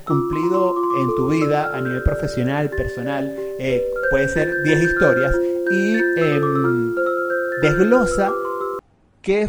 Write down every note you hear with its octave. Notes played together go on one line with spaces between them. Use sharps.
E6
F4 D6
C6
F4
C6
F4 D6
C6
D6
A4
D5 E6
F6
G4
G6
D5
D5
G4 A6
D5
G4
B4
F6
C5 G6
G6
F4 A6
G6
F4 A6
G6
F6
C5 G6
F6
F4
F4 G6
A6
F4 G6
E6
A4
D6
E6
F4 F6
C5 F6
E6
F6
C5 G6
A6
F4 F6
G6
B4 F6
E6
G4 D6
C6
G4 E6